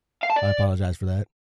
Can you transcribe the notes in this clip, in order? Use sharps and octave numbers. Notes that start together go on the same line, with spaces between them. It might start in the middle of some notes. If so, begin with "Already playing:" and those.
F5
A5
D5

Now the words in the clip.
I apologize for that.